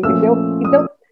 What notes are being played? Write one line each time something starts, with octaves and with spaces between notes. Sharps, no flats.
A#2 F3 A3 C#4 E6
D#6